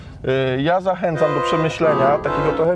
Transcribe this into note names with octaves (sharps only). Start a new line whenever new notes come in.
F4 B4 C5 D#5
B2 F3 A3 E4 G4 G#4
C#4 D#4 F4 A4 B4 C5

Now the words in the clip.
yy, ja zachęcam do przemyślenia takiego trochę